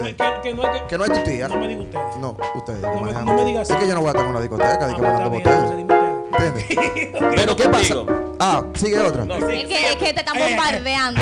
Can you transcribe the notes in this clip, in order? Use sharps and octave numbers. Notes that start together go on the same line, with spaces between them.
B4 D5 F#5 A#5
B4 D5 F#5 A#5
D4 F#4 B4 D#5 A#5
D4 F#4 B4 D#5 A#5
A#4 D5 G#5 B5
A#4 D5 G#5 B5
G#4 D#5 G#5 B5
G#4 D#5 G#5 B5
F#4 D5 F#5 B5
F#4 D5 F#5 B5
F#4 A#4 D#5 G#5
F#4 A#4 D#5 G#5
F4 G#4 B4 F5 G#5
F4 G#4 B4 F5 G#5
B4 F5 B5
B4 F5 B5
D4 F4 A#4 D5 F5
D4 F4 A#4 D5 F5
D#4 F#4 D5
D#4 F#4 D5
D4 F#4 A#4 D#5
D4 F#4 A#4 D#5
B4 F5 B5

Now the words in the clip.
no, hay- que, que no hay que. Que no es tu tía. No me diga ustedes. No, ustedes. que No me- no me ustedes. digas Es que yo no voy a estar en una discoteca Ah, de que pues mandando bien, botellas. entonces dime ustedes. ¿Entiendes? Ok. Pero ¿qué contigo. pasa? Ah, sigue otra. No, Es sí, que, es que te están Eh, eh, bombardeando.